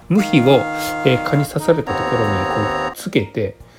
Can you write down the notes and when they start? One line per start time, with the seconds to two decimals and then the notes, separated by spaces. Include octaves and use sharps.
0.18 D#3 F5
1.60 D#4
1.87 D#2 B3 C4 C#5 A#5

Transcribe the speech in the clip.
無比を、えー、蚊に刺されたところにこうつけて